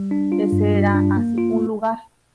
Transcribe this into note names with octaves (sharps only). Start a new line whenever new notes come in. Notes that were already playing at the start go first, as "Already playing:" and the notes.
Already playing: G3
D4
F4
G2
G3
D4
A#3
F4